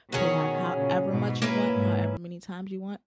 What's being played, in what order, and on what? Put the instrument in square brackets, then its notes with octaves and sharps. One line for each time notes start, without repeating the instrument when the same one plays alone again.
[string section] B2 D#3 [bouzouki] F#3 C#4 G#4
[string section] A#2 C#3
G#2 B2
[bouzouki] A#3 C#4 E4 B4
[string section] G#2